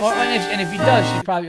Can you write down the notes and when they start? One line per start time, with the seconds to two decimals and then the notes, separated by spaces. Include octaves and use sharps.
0.10 D4 G4 F#5
0.79 A#2 C4 D4 D#4 F#4 A#5